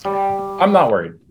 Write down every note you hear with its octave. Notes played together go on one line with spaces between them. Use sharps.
G3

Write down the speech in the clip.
I'm not worried.